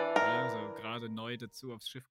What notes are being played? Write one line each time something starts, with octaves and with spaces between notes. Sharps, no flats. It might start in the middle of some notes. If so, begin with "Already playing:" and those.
Already playing: E3 D4
A#4